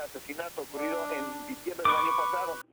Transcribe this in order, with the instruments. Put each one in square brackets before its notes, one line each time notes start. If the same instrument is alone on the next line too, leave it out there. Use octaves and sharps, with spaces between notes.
[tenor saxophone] D4
[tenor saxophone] B4 [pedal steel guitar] C#6 D6